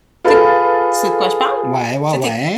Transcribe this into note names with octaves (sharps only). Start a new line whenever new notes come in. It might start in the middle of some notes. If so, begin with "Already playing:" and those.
F4 G#4 A4 B4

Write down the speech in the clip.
Tu sais, tu sais de quoi je parle? Ouais, ouais, Tu sais, t'es- ouais.